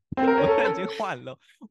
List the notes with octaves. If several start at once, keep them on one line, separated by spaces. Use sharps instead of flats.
C4
A#4
C#4
A4